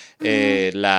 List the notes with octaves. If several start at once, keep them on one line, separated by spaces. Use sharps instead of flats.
D#4
C#4